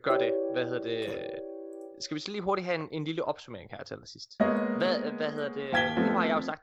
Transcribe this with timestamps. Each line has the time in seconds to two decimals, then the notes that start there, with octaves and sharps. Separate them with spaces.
0.09 E4 G4 B4 C#5 D5 G5
4.40 G#3 A#3 B3 G#4 C#5 D#5
5.72 D#2 F5 G5 G#6 B6 G7
5.96 F3 A3 B3 C4 F4